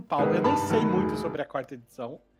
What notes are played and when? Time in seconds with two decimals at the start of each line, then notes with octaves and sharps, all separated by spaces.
0.18 C3 D#3 G#3 B3
0.44 G2 A5 B5
0.70 D#3 F#3 A3
0.96 E1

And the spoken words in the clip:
pau. Eu nem sei muito sobre a quarta edição.